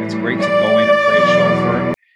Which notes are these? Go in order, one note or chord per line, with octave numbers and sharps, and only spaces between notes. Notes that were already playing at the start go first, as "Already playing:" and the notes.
Already playing: A2 E3 G3
D5
E2 B2 F#3